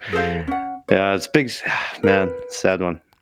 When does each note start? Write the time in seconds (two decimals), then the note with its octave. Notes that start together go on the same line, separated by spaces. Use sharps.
0.13 G#4 A4 C5 F5
0.47 C#4 F#5
0.88 C#5
2.03 A#4 B4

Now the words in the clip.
yeah. yeah. It's big, man. Sad one.